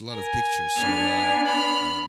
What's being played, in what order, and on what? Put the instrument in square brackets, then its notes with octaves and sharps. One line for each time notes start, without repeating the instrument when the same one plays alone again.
[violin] A#4 [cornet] G#5
[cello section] B3 D4 [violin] F6
[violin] B5 F6